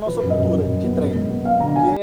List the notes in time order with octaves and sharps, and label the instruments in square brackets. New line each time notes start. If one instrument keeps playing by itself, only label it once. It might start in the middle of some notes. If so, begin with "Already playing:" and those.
[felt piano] F3 B4
F#2
D#5
F#2
F#2
F#2
B3
F#2
G#3
B3
B3 F5
D3 A#5
D3 G#5